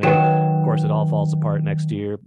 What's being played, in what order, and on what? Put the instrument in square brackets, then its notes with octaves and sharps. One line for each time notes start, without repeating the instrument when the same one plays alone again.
[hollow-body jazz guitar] D#3 F#3 [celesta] B4 G5 E7